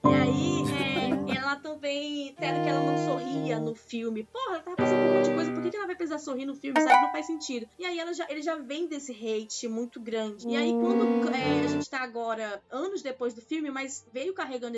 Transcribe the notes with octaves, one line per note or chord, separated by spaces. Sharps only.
F1 G2 D3 C4 D5 C6
D#3 F4
D#3
B2 D#3 G3 G4 C#5
D#4
F#5 G5 B5
A#3
B3 C#4
F#2 D3 D4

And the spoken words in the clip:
E aí, é, ela também. Sério que ela não sorria no filme. Porra, ela tava passando por um monte de coisa, por que, que ela vai precisar sorrir no filme, sabe? Não faz sentido. E aí ela já, ele já vem desse hate muito grande. E aí, quando é, a gente tá agora, anos depois do filme, mas veio carregando